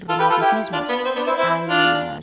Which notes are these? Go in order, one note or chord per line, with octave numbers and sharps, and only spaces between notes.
F4 A4
G4 B4
F4 A4
E4 G4
D4 F4
B3
C4
B3 D4
C4 E4
C4 E4
D4 F4